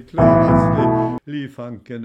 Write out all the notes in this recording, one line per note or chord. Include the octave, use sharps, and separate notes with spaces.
B1 A2 E3 B3 E4
B1 A2 E3 B3 E4
B2 A3 E4